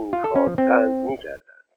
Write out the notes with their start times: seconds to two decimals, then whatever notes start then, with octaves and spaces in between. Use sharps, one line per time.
0.13 F4
0.24 A4
0.36 C#4
0.47 F3
0.58 C4